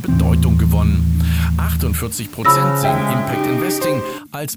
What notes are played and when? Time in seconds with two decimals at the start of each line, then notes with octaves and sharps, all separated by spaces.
0.08 D#2 A2 E3 C4
2.45 C#3 F3 C#4 B5 E6 A#6
2.84 G#3 E5 G5
3.27 D#4 G4
3.81 C5